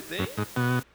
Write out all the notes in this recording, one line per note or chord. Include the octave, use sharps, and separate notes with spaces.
F#2
G#2
B2